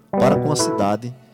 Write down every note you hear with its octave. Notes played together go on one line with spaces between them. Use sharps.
G3 B3
B2
A3 E4 B4